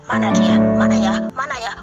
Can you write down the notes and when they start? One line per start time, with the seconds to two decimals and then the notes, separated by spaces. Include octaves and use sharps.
0.12 A2
0.30 F#3 A3 D4
0.49 A2